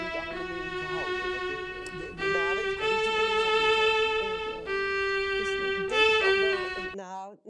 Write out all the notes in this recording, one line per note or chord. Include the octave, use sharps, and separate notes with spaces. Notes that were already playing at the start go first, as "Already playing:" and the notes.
Already playing: E4
F#4
G4
A4
G4
A4
G4
F#4